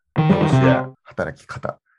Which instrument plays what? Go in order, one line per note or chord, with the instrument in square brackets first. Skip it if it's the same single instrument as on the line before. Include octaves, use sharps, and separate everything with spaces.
[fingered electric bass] D#3
G3
D#3
C3